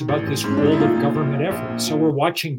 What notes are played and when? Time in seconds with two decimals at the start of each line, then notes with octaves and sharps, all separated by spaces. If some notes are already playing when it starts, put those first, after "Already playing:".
Already playing: D#3
0.08 A1
0.26 A1
0.44 G#2
0.50 C#4
0.57 D4
0.62 A1 D#4
0.72 E4
0.79 A#2 D#4 F4
0.97 A#2
1.15 A#1
1.33 F3
1.51 A#1
1.68 A#2
1.87 F3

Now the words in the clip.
about this whole of government effort. So we're watching